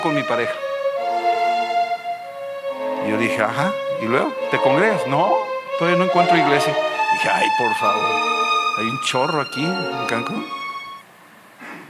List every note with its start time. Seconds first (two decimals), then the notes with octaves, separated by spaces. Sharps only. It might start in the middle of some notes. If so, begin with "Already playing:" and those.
Already playing: D#5
0.55 C#5
0.98 A#3 F4 A4 F5
2.26 C#5
2.69 A3 C4 D#4
3.12 C#5
3.55 C#5
3.98 C5
4.40 A#3 D#4 A4 C#5
4.83 C5
5.69 C#5
6.11 A3 D#4 F#4 A4 F5
6.54 D#5
6.96 A5
7.82 A#3 D#4 A4 D#6
9.10 F6
9.53 A#3 C#4 F#4 A4 F6
9.96 D#6
10.39 C#6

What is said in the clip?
con mi pareja. Y yo dije, ajá, ¿y luego? ¿Te congregas? No, todavía no encuentro iglesia. dije, ay, por favor, hay un chorro aquí en Cancún.